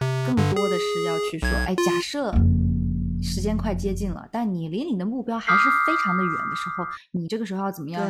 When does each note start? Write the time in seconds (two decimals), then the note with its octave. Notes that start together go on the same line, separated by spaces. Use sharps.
0.01 C3
0.37 G2 D3
0.56 G#4
1.42 B1 G#6
1.78 F4
2.33 F#1 F2
5.47 D6 D#6 F6 G6 B6 C7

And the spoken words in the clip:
更多的是要去说，哎，假设时间快接近了，但你离你的目标还是非常的远的时候，你这个时候要怎么样？